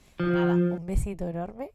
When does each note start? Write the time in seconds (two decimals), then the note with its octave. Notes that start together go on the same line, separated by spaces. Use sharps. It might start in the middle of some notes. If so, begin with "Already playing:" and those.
0.20 F3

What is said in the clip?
Nada, un besito enorme.